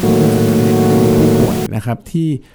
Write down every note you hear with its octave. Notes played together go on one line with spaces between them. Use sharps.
A2 D#3 F#3 A3 A#3 F#4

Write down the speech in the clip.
นอกจากนั้นเนี่ยก็จะมีผู้ป่วยนะครับที่